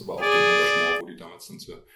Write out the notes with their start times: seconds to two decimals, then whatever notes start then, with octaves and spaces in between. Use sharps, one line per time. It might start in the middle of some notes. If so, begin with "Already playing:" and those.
0.21 G#4 D5